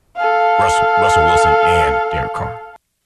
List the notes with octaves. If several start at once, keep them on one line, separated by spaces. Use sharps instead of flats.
A4 F5